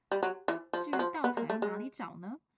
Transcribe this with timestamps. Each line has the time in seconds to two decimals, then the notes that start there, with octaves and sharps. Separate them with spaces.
0.12 G3
0.23 F#3
0.48 E3
0.73 F3
0.93 F#3
0.99 F3
1.24 B3
1.37 A#3
1.50 A3
1.62 G#3